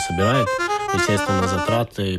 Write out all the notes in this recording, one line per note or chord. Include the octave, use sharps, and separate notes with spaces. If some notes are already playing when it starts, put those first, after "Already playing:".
Already playing: G5
D#5
D5
C5
F4
G#4
G#4
G4
F4
D#4
D4
C4
A#3
C4
D4
D#4